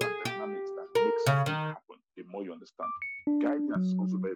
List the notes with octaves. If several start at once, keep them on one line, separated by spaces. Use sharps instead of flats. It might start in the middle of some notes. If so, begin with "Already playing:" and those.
G#4
G4
A#4
C#3
D#3
D6
C#7
D4
F#3